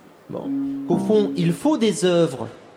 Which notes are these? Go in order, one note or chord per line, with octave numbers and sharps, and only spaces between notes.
C#3
C2
C#3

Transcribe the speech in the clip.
bon, qu'au fond il faut des œuvres